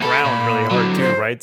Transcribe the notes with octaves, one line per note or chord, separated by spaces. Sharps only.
D2 A4 B5
A#2
D3 F#3
C5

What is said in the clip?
ground really hard too, right?